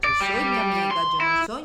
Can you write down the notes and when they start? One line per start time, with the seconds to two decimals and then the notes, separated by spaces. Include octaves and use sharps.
0.04 D5
0.21 G3
0.91 C6
1.20 E4